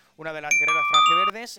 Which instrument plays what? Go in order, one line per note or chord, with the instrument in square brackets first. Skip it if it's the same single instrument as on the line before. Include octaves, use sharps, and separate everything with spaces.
[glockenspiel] D7
D6
D#6
F7